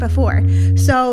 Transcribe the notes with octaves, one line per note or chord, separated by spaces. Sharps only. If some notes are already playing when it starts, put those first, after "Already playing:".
Already playing: E2
F#2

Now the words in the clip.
before. So,